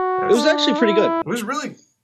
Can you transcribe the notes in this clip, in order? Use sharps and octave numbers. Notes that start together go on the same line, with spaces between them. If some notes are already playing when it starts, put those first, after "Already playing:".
Already playing: F#4
D4
E4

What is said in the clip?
It was actually pretty good. it was really